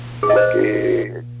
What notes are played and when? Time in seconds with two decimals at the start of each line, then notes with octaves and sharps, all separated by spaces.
0.23 G#4
0.30 D#5
0.36 C5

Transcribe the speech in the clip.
Porque